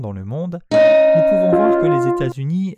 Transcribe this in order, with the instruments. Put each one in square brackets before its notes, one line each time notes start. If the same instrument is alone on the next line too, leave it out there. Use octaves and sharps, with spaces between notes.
[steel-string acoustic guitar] C#4 D#4
[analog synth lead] F4